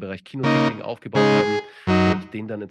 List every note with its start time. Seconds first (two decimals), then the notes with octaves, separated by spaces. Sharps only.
0.43 C#3 A#3 D#4
1.15 C#3 G#3 D#4 G#4
1.87 F#2 F#3 D#4